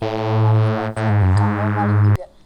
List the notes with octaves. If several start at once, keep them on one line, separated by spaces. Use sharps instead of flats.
A2
A2
G#2
F#2
G#2